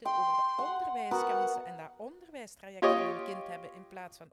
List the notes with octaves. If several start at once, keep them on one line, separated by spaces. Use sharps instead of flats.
G5 C6
F#5
B3 F#4 A#4 F#5
F4 G4 C#5 D#5